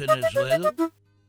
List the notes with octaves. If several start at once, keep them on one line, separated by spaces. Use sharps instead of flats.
D#5
E5
C#5
E5
D#5
E4